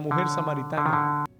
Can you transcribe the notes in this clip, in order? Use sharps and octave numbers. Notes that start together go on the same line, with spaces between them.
D3
D3
D#3
D3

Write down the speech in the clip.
mujer samaritana.